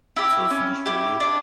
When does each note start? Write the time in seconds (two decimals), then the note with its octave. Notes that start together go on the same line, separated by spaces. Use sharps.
0.16 E4 G4
0.50 C#4
0.86 E4 G4
1.20 D4